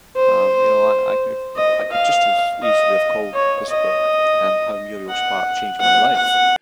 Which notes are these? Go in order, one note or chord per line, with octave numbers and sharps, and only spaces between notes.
C5
D#5
F5
D#5
C#5
D#5
F#5
F#5
F#5